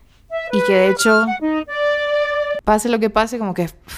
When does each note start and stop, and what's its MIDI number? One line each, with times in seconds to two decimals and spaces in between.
0.30 0.51 76
0.51 0.95 71
0.98 1.23 89
1.27 1.36 78
1.41 1.60 63
1.68 2.56 74